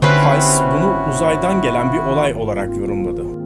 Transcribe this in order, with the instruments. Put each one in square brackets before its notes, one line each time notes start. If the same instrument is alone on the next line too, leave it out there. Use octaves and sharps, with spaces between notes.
[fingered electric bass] D3 [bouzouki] C4 C#4 B4 [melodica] E4 F#4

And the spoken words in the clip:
Hayes bunu uzaydan gelen bir olay olarak yorumladı.